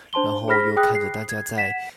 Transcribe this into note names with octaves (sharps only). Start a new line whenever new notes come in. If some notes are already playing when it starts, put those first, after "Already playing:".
D4 C5 A5 C6 G7
G#4 C5 B5 F6 A#6 B6
G#4 G5 D#6 F#6
C7
G#6
F#5 B6 E7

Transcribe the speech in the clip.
然后又看着大家在